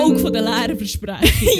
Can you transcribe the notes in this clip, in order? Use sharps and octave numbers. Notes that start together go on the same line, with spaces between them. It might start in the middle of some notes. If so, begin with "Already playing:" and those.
F#3 D4 A4 A#4 C5